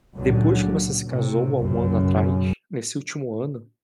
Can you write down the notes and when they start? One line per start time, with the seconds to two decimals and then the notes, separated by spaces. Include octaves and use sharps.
0.16 C#2 A#2 D3 F#3
1.06 A2 C3
1.56 B1 F#2 C#3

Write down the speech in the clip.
depois que você se casou há um ano atrás, nesse último ano,